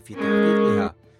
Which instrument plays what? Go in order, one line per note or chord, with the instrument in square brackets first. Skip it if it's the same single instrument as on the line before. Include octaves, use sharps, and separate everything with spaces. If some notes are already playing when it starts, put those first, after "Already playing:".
[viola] G#3 C#4 [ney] A#4